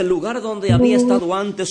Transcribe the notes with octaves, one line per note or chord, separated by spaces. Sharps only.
A#2
B2
B3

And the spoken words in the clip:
el lugar donde había estado antes